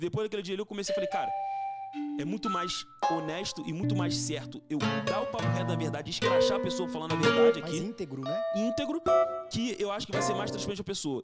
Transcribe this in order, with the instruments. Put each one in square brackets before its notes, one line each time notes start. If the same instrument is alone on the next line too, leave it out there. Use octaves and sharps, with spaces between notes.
[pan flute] D5
G5
D4
E6
[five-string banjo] C5 C#5 G#5
[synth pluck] B2 D4
[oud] C#3 A3 C#4
C#5
A#2 E3
B3 A#4 C5
E3
A#3 C#4 A#4
[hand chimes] E5 D6
[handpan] F#4 E5 [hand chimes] C5 D6 E6
[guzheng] C3 F#3 A#3 D4 F4